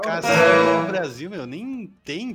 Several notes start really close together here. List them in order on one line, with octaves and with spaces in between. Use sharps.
A#3 A2 E3